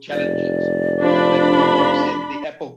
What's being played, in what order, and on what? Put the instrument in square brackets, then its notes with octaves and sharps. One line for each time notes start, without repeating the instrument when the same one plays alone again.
[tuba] F1 [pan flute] D5
[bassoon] F3 [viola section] D4 B5